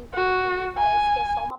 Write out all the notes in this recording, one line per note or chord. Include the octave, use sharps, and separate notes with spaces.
F#4
G#5